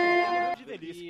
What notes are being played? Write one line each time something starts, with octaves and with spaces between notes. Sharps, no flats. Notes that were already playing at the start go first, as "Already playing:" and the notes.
Already playing: F4